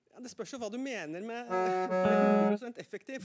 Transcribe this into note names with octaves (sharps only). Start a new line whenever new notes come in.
F#3
F#3
G#3